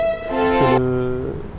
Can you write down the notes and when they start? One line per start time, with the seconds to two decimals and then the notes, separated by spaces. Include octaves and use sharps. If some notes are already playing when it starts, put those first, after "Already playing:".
Already playing: E5
0.32 C4 F4 A4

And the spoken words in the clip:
euh,